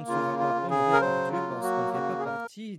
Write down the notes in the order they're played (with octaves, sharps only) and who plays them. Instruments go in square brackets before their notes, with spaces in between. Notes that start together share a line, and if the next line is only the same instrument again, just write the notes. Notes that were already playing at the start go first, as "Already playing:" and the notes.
Already playing: [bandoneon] A#3
C#3 F4
F4
C#3
G#4
A#4
F#3 C5
F4
A#3
F#4
C#3 F#4
G#4
A#4